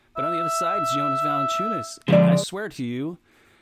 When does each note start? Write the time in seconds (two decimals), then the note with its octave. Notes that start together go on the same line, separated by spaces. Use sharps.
0.17 E5
2.08 D3 F3 G#3 D5